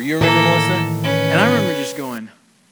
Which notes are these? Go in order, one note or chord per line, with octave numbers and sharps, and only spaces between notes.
A2 D#3 E3 A#3 A4
C#4 B4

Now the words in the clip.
You remember, Melissa? And I remember just going,